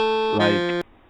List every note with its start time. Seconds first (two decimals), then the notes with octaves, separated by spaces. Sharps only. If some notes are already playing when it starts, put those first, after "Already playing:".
Already playing: A3
0.40 F3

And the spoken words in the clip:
like